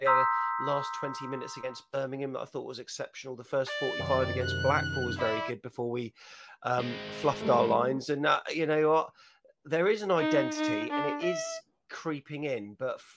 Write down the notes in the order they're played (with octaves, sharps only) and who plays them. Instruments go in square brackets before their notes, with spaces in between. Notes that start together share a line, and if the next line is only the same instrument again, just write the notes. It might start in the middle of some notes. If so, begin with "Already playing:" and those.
[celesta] A#5 C6 D#6 E6 G6 B6
[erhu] D5
[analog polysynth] F#2 C3 D#3
[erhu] F#6
[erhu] E4 [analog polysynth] D5 E5 B5
[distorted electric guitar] G#3 C4
[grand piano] G3 A3
[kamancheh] D#4
D#4
D4
E5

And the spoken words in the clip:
The last 20 minutes against Birmingham I thought was exceptional. The first 45 against Blackpool was very good before we um, fluffed our lines. And uh, you know what? There is an identity and it is creeping in, but